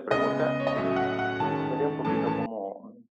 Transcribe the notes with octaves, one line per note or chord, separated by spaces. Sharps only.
C#3 G#3 B3 D#5
C#5
D#5
A2 F#3 A3 C#4 E5
F#5
F#5
D#3 G#3 C#4 A5
A2 E3 A3 C#4 A5
A5